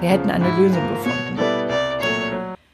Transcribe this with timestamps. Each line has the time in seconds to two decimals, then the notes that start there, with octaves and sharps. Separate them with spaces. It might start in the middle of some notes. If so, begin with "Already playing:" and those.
Already playing: E2
0.10 C#3 F3
0.41 G#2 E4
0.73 F3 A#3 A#4
1.04 B2 C#5
1.37 G3 B3 E4 A4 D5
1.69 C2 D5
2.00 A#2 F#3 A3 C#5
2.32 F#3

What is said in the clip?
Wir hätten eine Lösung gefunden.